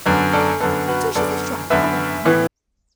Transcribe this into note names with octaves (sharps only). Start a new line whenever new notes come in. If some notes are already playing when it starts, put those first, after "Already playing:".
F#2 D3 B3
A4 D5
F#2 D3 B3 A4
F#4 B4
F#2 D3 B3 A4 D5
F#2 D3 B3 B4 E5
A2 E3 B3